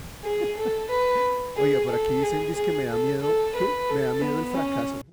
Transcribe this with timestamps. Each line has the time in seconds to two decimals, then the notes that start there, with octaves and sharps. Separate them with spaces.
0.24 G#4
0.57 A4
0.90 B4
1.56 G#4
1.90 A4
2.22 G#4
2.55 G#4
2.90 A4
3.22 A4
3.55 B4
3.89 A4
4.21 B3
4.54 C#4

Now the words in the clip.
Oiga, por aquí dicen dice que me da miedo, ¿qué? Me da miedo el fracaso.